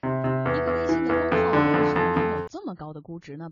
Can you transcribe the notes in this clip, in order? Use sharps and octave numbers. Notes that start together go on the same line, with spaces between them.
C3
C3
E2
E2
E3
E2
F2
D3
F2
F2
F2